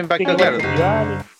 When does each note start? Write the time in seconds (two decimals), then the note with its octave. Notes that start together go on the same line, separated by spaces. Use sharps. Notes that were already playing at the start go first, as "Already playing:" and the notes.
0.25 C#4
0.39 A2 B6
0.59 F#1 D#4 G4 C7
0.76 D3 F#5